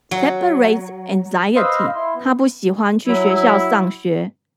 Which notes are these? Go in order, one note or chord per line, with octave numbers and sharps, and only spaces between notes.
F#3
B4 C5 D#5 F5 E6
E4 C6
B3
F#3 E4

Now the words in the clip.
（separate anxiety），他不喜欢去学校上学，